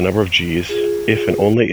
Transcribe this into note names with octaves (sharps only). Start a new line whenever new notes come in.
F4 G#4